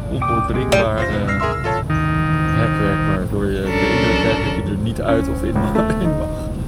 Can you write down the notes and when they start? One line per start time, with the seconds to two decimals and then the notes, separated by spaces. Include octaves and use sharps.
0.22 G5 D6 D#6
0.54 G#3 G4 G#4
0.72 G3
0.98 F4 C5 A#6
1.13 B3
1.28 E6 F6 A#6 C7
1.40 G#4 A#4 E5 C6 E6
1.52 E6
1.64 F4 A4 C#5 A5
1.90 D#3
3.65 F#3 C#4 D4 A4 A#4
5.08 C#4
5.56 C#2
5.75 A3
6.05 D#4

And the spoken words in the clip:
ondoordringbaar eh, hekwerk. Waardoor je de indruk krijgt dat je er niet uit of in mag. In mag.